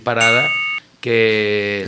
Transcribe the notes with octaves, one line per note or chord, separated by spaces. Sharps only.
D#6 C#7 F7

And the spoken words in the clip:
Parada, que